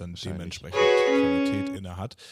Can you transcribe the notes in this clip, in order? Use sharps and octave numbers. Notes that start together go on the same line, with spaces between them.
F#4 G#4 B4 C#5
C#4